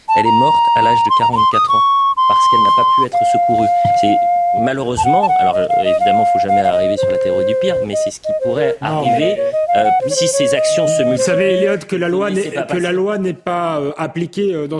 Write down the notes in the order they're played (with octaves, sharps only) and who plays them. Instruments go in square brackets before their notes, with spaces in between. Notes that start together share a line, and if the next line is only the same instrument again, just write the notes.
[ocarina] A5
A#5
C6
A#5
A#5
C6
D#6
C#6
C6
F5
A5
F#5
A5
F#5
D#5
F5
D#5
F5
F5
F5
D#5
C5
D#5
D#5
C5
A#4
F5
D#5
C#5
D#5
F5
F#5
C5
C#5
C5
C#5
D#5
C5
C#5